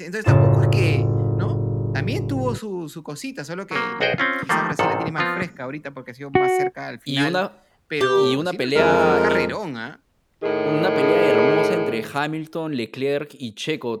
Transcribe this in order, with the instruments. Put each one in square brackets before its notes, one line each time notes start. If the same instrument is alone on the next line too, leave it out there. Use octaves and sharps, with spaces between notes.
[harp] F#1 A2 F4 A6 E7
[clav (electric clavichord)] F#3 A#3
B1 F#4 G#4 C5 D#5 G5
C4 C#4 F4
D#3 F3 G3 A3 A#3
A1 G#2 C3 D#3 A4 F#5
F3 B3 C4 F4
[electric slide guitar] F#4
[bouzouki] G4
[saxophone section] F2 G#3 A#4
A2 D#3 G#4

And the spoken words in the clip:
Entonces tampoco es que, ¿no? También tuvo su, su, cosita, solo que quizás Brasil la tiene más fresca ahorita porque ha sido más cerca al final. Y una, pero y una pelea. un carrerón, ¿ah? Una pelea hermosa entre Hamilton, Leclerc y Checo.